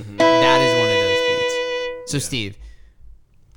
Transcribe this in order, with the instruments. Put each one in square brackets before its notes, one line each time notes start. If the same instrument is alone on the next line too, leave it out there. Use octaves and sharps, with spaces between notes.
[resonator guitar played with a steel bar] E4 [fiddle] B4